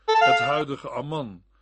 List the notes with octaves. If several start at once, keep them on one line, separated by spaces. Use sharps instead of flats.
A4
A5
F5